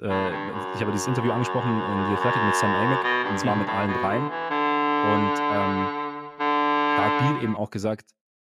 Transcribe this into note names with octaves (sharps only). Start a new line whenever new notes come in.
A2
G2
F#2
F#2
B2
G2
G2
A2
B2
D3
E3
D3
D3